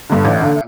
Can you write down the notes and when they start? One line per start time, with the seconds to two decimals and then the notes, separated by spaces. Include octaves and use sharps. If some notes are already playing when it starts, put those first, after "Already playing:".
0.10 G2 D3
0.25 A1
0.42 D3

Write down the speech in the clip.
آه،